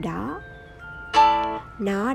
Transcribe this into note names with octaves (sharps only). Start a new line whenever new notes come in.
A3 E4 D5 A5